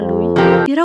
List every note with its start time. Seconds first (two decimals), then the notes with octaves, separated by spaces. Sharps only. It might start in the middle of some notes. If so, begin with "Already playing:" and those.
Already playing: F2
0.36 F3 C4 G4 A#4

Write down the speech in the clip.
lui, era